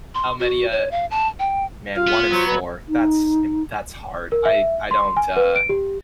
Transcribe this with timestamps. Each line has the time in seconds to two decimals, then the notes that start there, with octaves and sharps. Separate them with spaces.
0.15 C6
0.39 F#4
0.71 C#5
0.91 F5
1.11 A5
1.39 G5
1.96 F4 F5
2.07 B3
2.32 F#3 C5
2.46 B4
2.89 D#4
4.32 A#4
4.45 E5
4.91 C6
5.17 G#5
5.36 B4
5.56 D7
5.69 G4